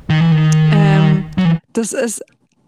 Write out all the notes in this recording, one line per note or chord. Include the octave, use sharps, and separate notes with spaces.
D#3
E3
D#3
F#3
E3